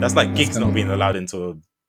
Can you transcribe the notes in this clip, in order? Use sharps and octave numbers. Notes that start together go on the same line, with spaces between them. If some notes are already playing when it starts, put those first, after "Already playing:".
Already playing: G2 G3 C4
G2 G3 C4